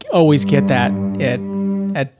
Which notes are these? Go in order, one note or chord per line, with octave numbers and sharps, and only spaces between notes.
G2
G3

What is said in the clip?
always get that at at